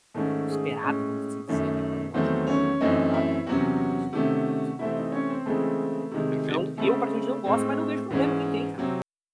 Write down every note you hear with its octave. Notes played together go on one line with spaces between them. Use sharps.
G#2 D#3 A3 C#4 A4
G#4
A2 G#3 C#4
F#2 D#3 A3 C#4
E2 D#3 F#3 A3 C4 C5
C#4 C#5
F#2 E3 A3 C4 D#4 D#5
E4 E5
E2 C3 F#3 C#4 F#4 F#5
C3 D#3 A3 C#4
C3 E3 A3 C4 E4 E5
D#4 D#5
C#4 C#5
C4 C5
C#3 E3 G#3 A3 C4 A4
C3 D#3 G#3
C#3 G#3 A3 C4 A4
A2 G#3 C4
G#2 E3 G#3 C#4
C3 F#3 C4